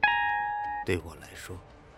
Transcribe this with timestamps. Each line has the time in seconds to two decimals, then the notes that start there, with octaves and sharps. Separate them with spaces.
0.04 G#5 A#5